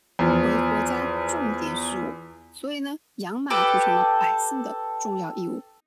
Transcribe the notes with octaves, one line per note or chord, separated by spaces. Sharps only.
E2 F3
G4 A4 B4 G5